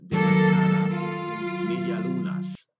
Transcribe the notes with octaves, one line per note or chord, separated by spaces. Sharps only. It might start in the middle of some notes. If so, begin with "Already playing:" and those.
D#3 F#3 A#3 A4
F4